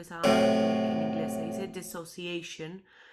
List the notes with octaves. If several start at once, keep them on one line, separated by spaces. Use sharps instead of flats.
A2 C3 F#3